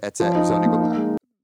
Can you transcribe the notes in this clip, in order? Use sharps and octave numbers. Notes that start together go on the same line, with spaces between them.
F3
D#4
F3
A#3
D#4
G#3